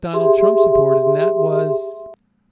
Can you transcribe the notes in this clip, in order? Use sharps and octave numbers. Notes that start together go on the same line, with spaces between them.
G4 G#4 E5 C6